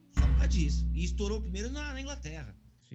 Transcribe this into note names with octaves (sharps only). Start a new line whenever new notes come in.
B1 E3